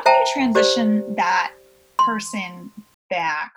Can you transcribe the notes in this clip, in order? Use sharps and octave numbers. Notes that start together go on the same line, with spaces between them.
C5 E5 G5 A5 A#5
G4 C5 D5
C6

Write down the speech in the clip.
do you transition that person back